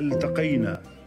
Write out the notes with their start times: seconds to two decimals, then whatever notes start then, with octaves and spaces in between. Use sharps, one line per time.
0.11 E2 E3 C5
0.56 E3